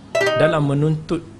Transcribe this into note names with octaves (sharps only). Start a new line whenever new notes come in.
E5
G4
D#4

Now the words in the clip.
dalam menuntut